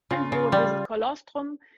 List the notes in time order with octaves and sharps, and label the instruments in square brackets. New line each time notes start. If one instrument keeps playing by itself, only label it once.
[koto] C#3 [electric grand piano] F4
[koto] C#3
G3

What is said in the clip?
wo dieses Kolostrum